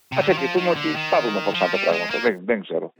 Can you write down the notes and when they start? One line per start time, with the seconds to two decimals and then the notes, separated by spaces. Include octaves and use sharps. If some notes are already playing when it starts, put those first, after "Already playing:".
0.12 C3
0.21 D3
0.30 D#3
0.38 F3
0.57 D#3
0.76 D3
0.96 D#3
1.54 F3
1.72 G3
1.92 G#3
2.10 A#3